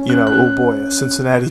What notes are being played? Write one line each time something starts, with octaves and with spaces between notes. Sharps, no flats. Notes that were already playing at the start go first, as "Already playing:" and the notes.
Already playing: C#4
F#6
F#6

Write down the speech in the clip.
you know, oh boy, a Cincinnati